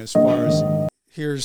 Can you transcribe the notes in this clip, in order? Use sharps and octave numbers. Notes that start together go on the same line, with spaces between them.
A#1 D#5
G#2 D#3